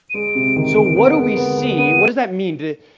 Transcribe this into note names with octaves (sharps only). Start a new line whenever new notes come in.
D#7
G#3 D7
C3
D#3
D#3
B3
G#3
B3
B3
B3 D#7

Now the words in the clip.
So, what do we see? What does that mean to,